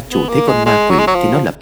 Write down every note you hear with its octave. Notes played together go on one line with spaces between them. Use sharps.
B3
A#3
G#3
G#3
F#3
G#3
F#3
F3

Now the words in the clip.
chủ thấy con ma quỷ Thì nó lập